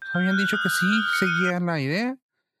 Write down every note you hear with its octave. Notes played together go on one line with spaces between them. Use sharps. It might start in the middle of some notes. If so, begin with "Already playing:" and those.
G6
F6
F#6
D#6
F6
C#7
D#7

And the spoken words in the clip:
Habían dicho que sí seguía la idea.